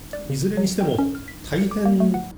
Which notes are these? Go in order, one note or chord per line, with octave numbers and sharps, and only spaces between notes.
D5
C#3
F#3
G5
C#4
F6
B6
C#7
D6
A#3
A3
F#5